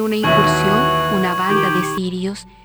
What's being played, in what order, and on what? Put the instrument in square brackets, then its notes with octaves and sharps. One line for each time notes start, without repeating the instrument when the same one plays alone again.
[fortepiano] D#2 E5 [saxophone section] E3 F#3 [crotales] C#6 G#6 F#7
[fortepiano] D#3 [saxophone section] G4